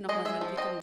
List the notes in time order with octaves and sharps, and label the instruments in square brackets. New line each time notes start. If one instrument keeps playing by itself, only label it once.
[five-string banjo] G#3 D#5
G#3 E5
F3
C4 D#5